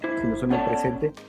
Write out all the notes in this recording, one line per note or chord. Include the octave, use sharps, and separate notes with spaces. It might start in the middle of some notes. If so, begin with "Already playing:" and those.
E4 C5
B3 C#4 A4 C#5 D5 A5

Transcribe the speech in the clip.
sino son el presente,